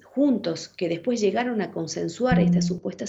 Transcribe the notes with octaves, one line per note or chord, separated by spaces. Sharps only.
F3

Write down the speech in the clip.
juntos, que después llegaron a consensuar esta supuesta